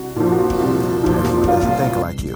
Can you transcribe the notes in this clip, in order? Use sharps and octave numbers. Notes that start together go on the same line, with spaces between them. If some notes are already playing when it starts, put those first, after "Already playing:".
Already playing: C2 F#4
A#2 F3
F#4
C2
A#2 F3
F#1 F4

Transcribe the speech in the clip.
Everyone doesn't think like you.